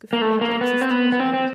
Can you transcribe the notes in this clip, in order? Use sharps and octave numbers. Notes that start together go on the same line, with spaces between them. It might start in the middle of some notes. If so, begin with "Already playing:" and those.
A#3
A3
A#3
B3
C4
B3
B3
C4
C4